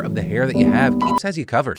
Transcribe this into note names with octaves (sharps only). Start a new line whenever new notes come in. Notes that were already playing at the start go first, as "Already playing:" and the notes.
Already playing: F#2 C#3 E3 A3
D#2 D3 G3 B3
B5